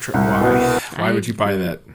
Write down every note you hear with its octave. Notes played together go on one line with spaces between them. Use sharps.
C2
B2 B3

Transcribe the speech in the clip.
Tra- why? Why I- would you buy that?